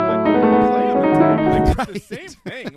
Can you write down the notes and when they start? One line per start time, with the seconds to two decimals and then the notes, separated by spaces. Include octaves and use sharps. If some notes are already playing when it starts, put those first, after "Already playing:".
Already playing: A2 F#3 E4
0.09 A3
0.25 G#3 D#4
0.34 B3
0.43 G#3 A3
0.52 B3
0.60 G#3
0.77 G#3
0.94 F#3 C#4
1.03 D#4
1.12 D#3 F#4
1.20 E4
1.29 A3
1.38 D#4
1.46 C#3 F#4